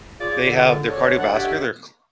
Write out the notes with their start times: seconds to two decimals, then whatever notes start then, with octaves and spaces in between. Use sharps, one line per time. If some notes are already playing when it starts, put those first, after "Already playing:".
0.20 F4 G#4 C#5 D5
0.46 D3
0.90 C#4 D4 F#4 A4 C#5
1.19 A3 D4 A4 D#5 F#5
1.34 G4 C#5 E5 G5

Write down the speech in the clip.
They have their cardiovascular, their